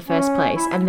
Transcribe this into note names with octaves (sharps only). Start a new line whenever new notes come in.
C#4
E4